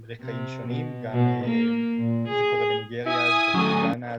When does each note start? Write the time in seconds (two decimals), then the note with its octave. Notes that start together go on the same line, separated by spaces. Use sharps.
0.21 C3
0.68 B2
1.13 B2
1.45 A#3
1.97 A#2
2.28 G#4
3.06 E4 G#5 D#6
3.55 F#3 A3 C#4